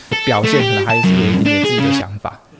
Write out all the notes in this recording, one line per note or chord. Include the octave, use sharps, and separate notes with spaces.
A4
A3
G4
A5
F#2
D4
G#4
C#3